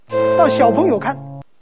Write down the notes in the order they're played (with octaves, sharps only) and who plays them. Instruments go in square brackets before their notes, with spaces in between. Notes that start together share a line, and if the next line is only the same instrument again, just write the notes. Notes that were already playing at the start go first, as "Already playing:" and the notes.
[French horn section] A2 [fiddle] C5
[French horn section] C#3